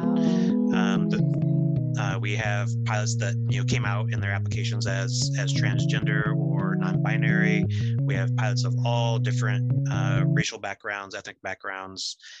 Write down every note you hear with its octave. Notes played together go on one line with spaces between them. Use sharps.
G#3 B3
F#3 A#3
G#3 B3
F#3 A#3
E3 G#3
C#3 E3
D#3
C#3 E3
B2 D#3
A#2
A#2
B2
A#2
G#2
A#2
B2
C#3
B2 D#3
D#3
C#3 E3
C#3 E3
C#3 E3
D#3 F#3
C#3 E3
D#3 F#3
G#2
A#2
C#3
B2
C#3
B2 D#3
C#3 E3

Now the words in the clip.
Wow, um, uh, we have pilots that you know came out in their applications as as transgender or non-binary. We have pilots of all different uh, racial backgrounds, ethnic backgrounds,